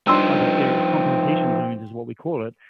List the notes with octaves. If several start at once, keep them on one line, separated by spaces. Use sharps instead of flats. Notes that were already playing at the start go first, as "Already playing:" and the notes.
F3 G3 C4 D4 D#4 C6 E6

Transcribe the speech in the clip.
other areas, compensation zones is what we call it.